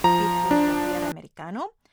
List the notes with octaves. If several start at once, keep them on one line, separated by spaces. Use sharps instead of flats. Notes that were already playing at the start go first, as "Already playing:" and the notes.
F3 A#5
D4